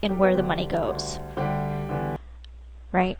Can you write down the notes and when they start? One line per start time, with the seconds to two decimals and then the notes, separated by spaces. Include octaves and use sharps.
0.09 G3 G4
0.21 B3 B4
0.35 D2 D3 G3 G4
0.86 D2 D3
1.37 D2 D3 G3 G4
1.89 E2 D3